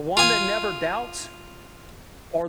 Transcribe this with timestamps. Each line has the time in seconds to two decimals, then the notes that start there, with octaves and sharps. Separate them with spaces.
0.17 F4 G#5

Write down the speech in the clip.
one that never doubts, or